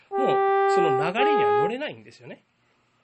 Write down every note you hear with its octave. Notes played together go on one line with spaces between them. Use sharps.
G4
G#4